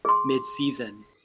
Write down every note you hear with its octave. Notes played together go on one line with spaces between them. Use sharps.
G#4 C6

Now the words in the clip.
mid-season,